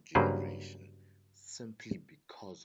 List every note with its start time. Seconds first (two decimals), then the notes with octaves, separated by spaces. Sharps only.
0.15 G2 C#3 F#3 A#3 B4 C5